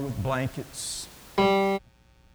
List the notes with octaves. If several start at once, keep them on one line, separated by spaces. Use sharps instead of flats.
G3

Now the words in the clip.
with blankets,